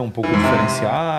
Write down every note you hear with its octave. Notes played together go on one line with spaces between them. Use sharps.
E3
G#2
C3